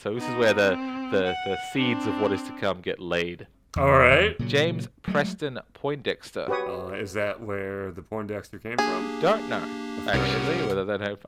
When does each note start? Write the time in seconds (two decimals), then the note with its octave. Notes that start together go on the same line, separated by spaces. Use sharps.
0.14 B3 D#4
0.62 C4
1.25 F#5
1.77 C4 D4
3.76 E2
4.11 E2
4.39 A#2 C#3 F#3
5.08 F#3 G#3 A3
6.48 F#4 G4 B4 C#5 D#6
8.78 A#3 D4 G4 G#4
10.14 C2 G3 C#4 G4 A#4 F#5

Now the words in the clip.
So this is where the, the, the seeds of what is to come get laid. All right. James Preston Poindexter. Uh, is that where the Poindexter came from? Don't know actually whether that have.